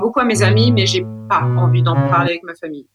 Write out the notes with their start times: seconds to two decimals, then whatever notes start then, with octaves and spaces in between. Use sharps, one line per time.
0.32 A2
1.39 B2
1.93 C#3